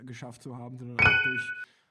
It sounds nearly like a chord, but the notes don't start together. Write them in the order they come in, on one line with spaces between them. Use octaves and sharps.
C#7 D#7 F#6